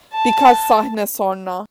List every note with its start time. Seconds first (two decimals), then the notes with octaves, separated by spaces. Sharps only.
0.13 A5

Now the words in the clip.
birkaç sahne sonra.